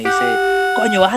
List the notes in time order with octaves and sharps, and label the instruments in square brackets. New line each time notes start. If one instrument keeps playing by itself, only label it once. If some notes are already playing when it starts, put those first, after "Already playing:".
[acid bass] G4 [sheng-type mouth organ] F#5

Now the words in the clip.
dice, coño, baja